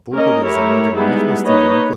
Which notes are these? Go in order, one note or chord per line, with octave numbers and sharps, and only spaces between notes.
A#3 C#4 A#4 D#5
A3 E4 G4 A#4 C#5
G3 G#3 B3 D#4 E4 G#4
A#3 D#4 B4 C#5 D#5